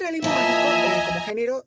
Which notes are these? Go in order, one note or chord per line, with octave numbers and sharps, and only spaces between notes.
E3 F3 A#3 D#5 E5 G#5 A#5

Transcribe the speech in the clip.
realismo mágico eh, como género